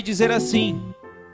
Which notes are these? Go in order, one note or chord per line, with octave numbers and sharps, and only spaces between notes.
D#3 F#4 A4
B3 F#4
A2 F#4
E4
F#3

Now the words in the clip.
dizer assim: